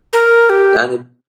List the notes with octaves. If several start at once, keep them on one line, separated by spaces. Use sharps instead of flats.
A#4
G4